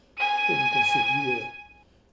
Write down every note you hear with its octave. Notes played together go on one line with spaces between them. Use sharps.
G#5 D#7